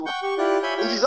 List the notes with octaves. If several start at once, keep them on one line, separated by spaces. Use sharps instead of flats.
F#5 G5 C#6 G6
G4 C#6
E4 F4 G4 D5 F#6
C#5 E5 G#5 B5 G6
F4 C#5 G5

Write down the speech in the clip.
vois. Ils me disent,